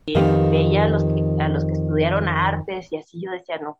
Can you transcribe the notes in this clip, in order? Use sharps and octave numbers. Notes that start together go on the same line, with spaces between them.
F2 D#3 B3 G4 F5 G5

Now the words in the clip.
Y veía a los que, a los que estudiaron artes y así yo decía, no,